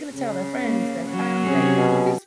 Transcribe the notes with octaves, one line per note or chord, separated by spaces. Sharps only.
C#3
A#3
F#3
C3 C#4 G#4
B2